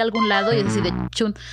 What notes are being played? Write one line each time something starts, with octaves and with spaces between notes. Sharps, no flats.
C6
E5
C#3
A2
B1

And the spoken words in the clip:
a algún lado y es así de chun,